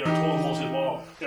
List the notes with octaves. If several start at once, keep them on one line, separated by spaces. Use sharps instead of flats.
E3 D#4 G4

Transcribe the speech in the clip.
know, Torgamore says, well, you